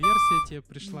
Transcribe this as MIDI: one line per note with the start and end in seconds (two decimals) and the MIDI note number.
0.04 0.41 86